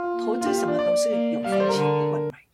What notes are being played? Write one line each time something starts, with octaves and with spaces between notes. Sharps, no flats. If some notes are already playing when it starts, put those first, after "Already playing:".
Already playing: F4
A#3
F4
G4
F4
D4
D5
A#3
G3 F5
D5
C5
A#4
D3